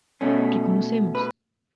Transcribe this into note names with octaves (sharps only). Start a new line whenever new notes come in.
B2 A3 C#4
B4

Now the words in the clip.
que conocemos.